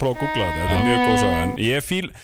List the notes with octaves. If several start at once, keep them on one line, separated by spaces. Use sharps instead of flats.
D#4
B3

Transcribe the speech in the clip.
prófa að googla þetta, þetta er mjög góð saga. En ég fíl,